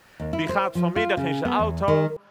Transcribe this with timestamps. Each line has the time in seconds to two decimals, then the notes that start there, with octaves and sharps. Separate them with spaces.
0.20 D#2
0.33 E4
0.49 C5
0.75 F3
0.96 F4
1.17 C#3
1.45 B3
1.59 E2
1.88 D#3